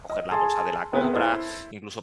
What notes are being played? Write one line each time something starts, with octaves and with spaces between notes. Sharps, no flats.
D#5
G#4 A4 G#5 A5 C6
B3 C4 G#4 A#4 B4 E5
E4 A4 C5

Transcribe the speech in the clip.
coger la bolsa de la compra, incluso